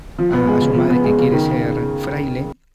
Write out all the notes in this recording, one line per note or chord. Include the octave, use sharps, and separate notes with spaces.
F3
B3
G#3
C#3
F3
B3
G#3
C#3
D#3